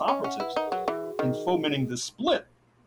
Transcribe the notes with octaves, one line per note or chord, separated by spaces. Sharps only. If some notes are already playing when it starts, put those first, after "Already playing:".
Already playing: D#5
C#4
E5
C#4 F#5
E4 B4
D#4 A#4
G#4
F#3
F#4
E3 G#4
F#4
D#3 G#4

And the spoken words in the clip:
operatives in fomenting this split,